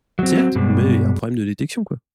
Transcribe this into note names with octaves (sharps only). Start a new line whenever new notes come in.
F#3 C4
G2 B2 G3 G#3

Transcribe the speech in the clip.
certes, mais il y a un problème de détection quoi.